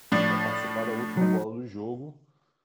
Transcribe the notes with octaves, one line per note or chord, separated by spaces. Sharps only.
A2 F3 D4
F#3 D#4